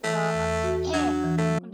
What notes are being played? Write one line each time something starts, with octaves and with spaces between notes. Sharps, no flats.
E3 A3
E2
F#4
F#3 D4
E3
A3